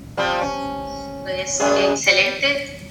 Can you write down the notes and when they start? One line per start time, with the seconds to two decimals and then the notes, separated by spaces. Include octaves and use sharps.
0.17 F3 G3 C4
0.41 C#4
1.60 F#2 G#3 G#4
2.06 G3